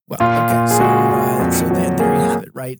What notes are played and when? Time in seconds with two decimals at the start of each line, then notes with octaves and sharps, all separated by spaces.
0.20 A#2 F4
0.50 A#2
0.71 G#4
0.80 G#3 F#4
1.11 A#2
1.39 F2
1.71 F#3
1.99 A#3 G#4